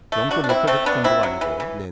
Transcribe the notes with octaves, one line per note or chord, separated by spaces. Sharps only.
A3
D4 F#4
D4
C4 E4
A3 C4
B3 D4
C4 E4
F#3
E3
E3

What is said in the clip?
0.5% 정도가 아니고 네네.